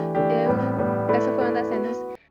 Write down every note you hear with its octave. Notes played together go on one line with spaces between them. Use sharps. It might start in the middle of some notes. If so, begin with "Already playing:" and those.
Already playing: E3 A3 D4 G4
E3 A3 D4 G4
A2 G3 B3
A2 G3 B3
A3 E4 B4 D5
A3 E4 B4 D5
B3 F#4 B4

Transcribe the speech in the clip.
eu essa foi uma das cenas